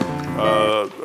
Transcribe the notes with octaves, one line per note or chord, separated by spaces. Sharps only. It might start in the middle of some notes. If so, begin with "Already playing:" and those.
Already playing: F2 C5
D3
F2
F3 D#5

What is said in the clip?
Uh,